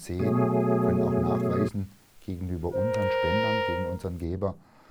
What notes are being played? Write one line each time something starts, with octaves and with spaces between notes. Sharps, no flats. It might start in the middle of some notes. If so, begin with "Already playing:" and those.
B2 F#3 A3 G#4
A#4 C5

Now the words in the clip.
sehen, können auch nachweisen gegenüber unseren Spendern, gegen unseren Geber,